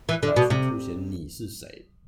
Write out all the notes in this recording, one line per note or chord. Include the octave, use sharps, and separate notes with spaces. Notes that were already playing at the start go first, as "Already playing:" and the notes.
E3
D3
B2
C3